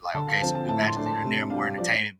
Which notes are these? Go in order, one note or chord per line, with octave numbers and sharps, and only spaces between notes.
D3 A5
F5
F3 C4 A5
A5
A2 A5
C6
A3 D4
A5
C3
G3 D4 F5
F3 D5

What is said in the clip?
Like, okay, some good matches here and there, more entertainment.